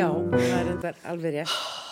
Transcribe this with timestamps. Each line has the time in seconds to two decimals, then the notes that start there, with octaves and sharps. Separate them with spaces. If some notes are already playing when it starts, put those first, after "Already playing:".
Already playing: F3
0.12 G2
0.32 B2 B4
0.55 E2